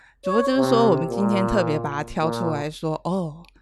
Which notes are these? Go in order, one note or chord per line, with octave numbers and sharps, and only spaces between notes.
C#5
C3
A#2
A#2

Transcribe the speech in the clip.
只不过就是说，我们今天特别把它挑出来说，哦，